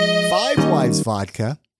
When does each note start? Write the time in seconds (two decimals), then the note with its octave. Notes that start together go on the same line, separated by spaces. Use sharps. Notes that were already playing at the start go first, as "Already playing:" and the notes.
Already playing: F3 G#3 D#5
0.57 D#3 G3 A#3 C#4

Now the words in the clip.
Five Wives Vodka.